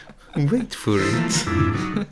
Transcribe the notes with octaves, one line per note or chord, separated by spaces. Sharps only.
D#3 E4 A4 C5
E3 F3 A3 A#3
F3 A#5
F2 G#2 D4 E4
F#3 D#4